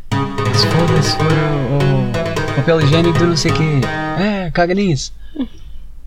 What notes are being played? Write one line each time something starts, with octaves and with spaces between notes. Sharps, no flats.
C#3
C#3
B2
C#3
E3
D#3
C#3
B2
C#3
D#3
D#3
E3
F#3
E3
E3
D#3
D#3
B2
C#3
C#3
B2
C#3
D#3